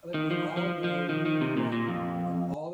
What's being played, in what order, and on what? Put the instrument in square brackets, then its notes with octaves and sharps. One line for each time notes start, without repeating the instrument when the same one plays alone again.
[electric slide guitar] D#3
F3
F3
F3
D#3
D#3
C3
A#2
A#2
F2